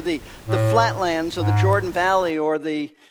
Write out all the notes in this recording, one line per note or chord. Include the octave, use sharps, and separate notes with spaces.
A2
G#2